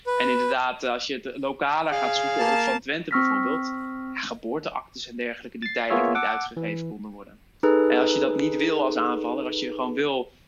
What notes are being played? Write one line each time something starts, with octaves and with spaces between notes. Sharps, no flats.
B4
G#4 F5
A#3 A5
C4 C#6 E6 F6 A#6 B6
A6 C7
A#3 B3 F4 G#4 C#5 E5
F#5 A5 D6 E6
E3
D#4 G#4 A4 B4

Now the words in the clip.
En inderdaad, eh, als je het lokaler gaat zoeken, Hof van Twente bijvoorbeeld, ja, geboorteactes en dergelijke die tijdelijk niet uitgegeven konden worden. En als je dat niet wil als aanvaller, als je gewoon wil